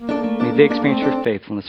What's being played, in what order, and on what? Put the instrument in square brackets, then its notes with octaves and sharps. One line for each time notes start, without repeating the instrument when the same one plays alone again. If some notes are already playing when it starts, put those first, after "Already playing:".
Already playing: [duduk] A#3
[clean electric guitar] D4 A4 D5
A3
D4 A4 D5
A3
D4 A4 D5
[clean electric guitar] A3 [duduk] C4
[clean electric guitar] D4 A4 D5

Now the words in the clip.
May they experience your faithfulness.